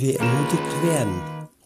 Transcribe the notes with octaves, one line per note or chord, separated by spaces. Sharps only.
C#2 D#3 A#3 A#4 B4 C#5 E7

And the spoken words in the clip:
wir ermutigt werden,